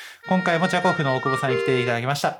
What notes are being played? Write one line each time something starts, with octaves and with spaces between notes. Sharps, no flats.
A#4
F6
D6
F4 G4 A#4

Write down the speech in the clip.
今回もジャコフの大久保さんに来ていただきました。